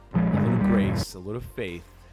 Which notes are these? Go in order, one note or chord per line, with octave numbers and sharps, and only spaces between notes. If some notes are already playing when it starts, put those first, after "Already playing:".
A#1 F3 G#3
G2 D3 G#3
A1 A#2 F#3
D#2 G3
E1 G2